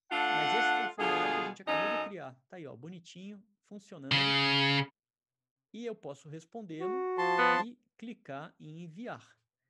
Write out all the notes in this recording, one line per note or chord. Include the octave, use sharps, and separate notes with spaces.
A3 D4 F4 F#5
B2 D3 F4 G#4
F#2 C#4 D#4 A4 G#5
C#3
F#4
F3 A5 C6
B3